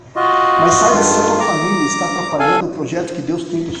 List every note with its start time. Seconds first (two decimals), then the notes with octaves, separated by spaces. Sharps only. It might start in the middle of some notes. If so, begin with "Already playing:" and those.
0.16 F4 F#4 D#5
0.91 G2 D#3 F4
1.40 A#5 D6
2.40 A4 F5 G#5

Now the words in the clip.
Mas saiba se a tua família está atrapalhando o projeto que Deus tem para a